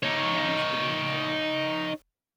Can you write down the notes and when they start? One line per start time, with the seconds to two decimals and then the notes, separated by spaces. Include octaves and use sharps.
0.03 D#4 C#5